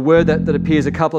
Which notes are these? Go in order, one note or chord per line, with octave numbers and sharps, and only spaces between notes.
F1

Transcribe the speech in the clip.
word that, that appears a couple